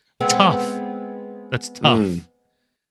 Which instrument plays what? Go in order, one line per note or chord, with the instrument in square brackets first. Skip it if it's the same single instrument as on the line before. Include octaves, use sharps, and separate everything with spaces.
[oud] G#3 B3 C4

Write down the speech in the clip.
tough. That's tough. Mm.